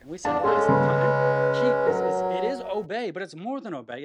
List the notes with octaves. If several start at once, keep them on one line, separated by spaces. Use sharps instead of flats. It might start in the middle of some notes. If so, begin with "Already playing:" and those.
E2 D4 F5 A5
G#3 C#4 G#4 A4 C6
C#3 B4
F#3 A#4